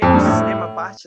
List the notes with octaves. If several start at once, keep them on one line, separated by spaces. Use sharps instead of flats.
F2
G2
A2